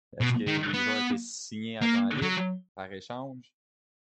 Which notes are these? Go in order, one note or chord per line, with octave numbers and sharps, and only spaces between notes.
B2
D#3
B3
A#3
F#3